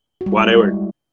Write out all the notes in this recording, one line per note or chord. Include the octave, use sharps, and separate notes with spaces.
F#4
G3
E4
G#3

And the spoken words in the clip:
Whatever.